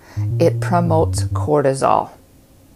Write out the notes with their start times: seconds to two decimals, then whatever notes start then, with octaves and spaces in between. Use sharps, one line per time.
0.16 G#2
0.30 A#2
0.88 G#2
1.02 F#2
1.17 G2
1.31 G2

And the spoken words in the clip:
it promotes cortisol,